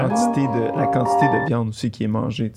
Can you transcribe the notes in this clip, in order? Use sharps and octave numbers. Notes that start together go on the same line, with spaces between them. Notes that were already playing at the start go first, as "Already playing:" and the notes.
Already playing: D#4
G3 A#3 C#4 G#5
G3 A#3 C#4
G3 A#3 C#4
G3 A#3 C#4 A#5
A5